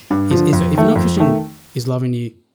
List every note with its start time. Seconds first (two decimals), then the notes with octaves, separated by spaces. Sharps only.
0.10 G2
0.31 D3 F3
0.53 F2
0.74 D#3 A3
0.96 F2
1.17 D#3 A3